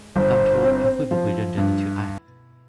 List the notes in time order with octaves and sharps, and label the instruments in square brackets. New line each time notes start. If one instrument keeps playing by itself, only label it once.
[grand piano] G1 [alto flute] C5
[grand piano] C4
F3
G2